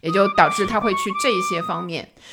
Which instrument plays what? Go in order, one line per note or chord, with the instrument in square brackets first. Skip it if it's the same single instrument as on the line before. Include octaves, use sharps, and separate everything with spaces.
[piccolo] D#6
D6
D#6
D6
C#6
D6
C#6
C#6
D6
D#6